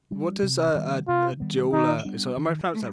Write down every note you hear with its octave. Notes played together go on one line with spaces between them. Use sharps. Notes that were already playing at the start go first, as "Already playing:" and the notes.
G3 D4
C3
D#3 G3 B3
C3 F4
D#3 G3 B3
D#3 D#4
G3 B3 D4
D#3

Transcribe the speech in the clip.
what does a, a, a doula, so am I pronouncing